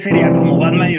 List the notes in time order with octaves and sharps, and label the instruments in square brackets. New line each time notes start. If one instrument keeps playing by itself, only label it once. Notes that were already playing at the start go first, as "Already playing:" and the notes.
[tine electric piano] C3 E3 F3 G3 A3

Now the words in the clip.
sería? Como Batman y